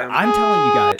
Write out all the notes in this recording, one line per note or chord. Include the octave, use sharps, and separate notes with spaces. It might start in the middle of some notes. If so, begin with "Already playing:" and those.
G#4